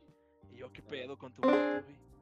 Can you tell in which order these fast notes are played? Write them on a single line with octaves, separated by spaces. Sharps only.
C4 D4 G#4